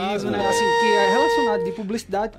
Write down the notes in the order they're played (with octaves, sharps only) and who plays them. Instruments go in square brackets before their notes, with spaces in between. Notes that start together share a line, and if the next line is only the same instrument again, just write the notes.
[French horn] A#4 [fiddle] A#5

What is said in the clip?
casos, né? é. Assim, que é relacionado de publicidade.